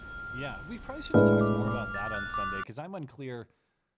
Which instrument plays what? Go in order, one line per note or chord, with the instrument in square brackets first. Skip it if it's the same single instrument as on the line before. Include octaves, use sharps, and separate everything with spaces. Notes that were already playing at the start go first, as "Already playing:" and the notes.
Already playing: [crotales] F6
[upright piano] A2 G#3 D4 G#4 B4 [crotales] F6
[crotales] D6
D6
A6
F#6
D6